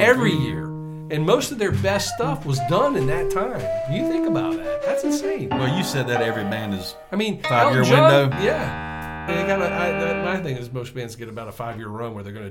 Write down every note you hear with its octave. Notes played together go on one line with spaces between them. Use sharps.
D#3
G2
A#5
F5
D#3
F5
C6
G4
E5
E4
D5
C#5
D4
G4
A#1 E2 C#4 A5 F7
A#4 D5 D#5 F#5 G5
D#4
D#2
G3